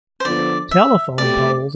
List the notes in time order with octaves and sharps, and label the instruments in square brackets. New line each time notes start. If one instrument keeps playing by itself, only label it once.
[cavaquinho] C5
[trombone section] D3 F3 B3 [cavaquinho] D5
[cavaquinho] E5
[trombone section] B2 A3 C4 G4 [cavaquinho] D5